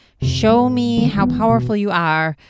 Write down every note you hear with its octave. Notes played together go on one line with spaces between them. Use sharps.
F2 C3
A2 G#3
D3 D#3 G#3
F#1 E3 G#3 B3
B2